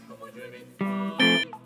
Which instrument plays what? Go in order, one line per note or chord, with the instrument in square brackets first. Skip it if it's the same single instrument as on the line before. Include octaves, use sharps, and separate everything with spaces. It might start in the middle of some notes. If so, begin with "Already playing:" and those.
[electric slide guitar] G3
[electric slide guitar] F3 A3 C4 [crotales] A6 D7 G7